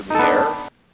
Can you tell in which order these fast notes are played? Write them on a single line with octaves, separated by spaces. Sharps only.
D#4 A4 B3 D4